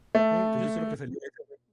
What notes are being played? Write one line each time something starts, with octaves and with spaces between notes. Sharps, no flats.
A3